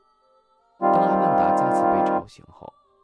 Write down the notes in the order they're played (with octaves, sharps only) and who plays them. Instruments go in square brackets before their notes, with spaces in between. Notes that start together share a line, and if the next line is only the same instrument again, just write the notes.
[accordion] D#3 G3 C4 F4